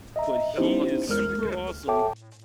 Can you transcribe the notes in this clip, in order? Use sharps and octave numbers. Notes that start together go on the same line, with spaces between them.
D#5 E5 A#5
B3 C#4 D#4 E4 G4 C5
E2 G#3 A#4 F6
D2
A4 C#5 E5 G5 A5 D6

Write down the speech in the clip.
but he is super ago. awesome.